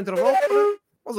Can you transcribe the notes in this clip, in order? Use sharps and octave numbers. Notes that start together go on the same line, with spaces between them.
C5
C#5
G5
D5
G#4